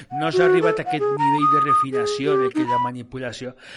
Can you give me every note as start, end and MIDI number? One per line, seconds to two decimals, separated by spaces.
0.11 0.28 78
0.33 0.60 66
0.61 0.77 69
0.86 0.98 78
0.99 1.16 68
1.18 1.40 82
1.40 1.67 87
1.67 1.82 87
1.92 2.14 68
2.25 2.48 67
2.55 2.65 63
2.67 2.84 83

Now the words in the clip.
No s'ha arribat a aquest nivell de refinació en el que és la manipulació,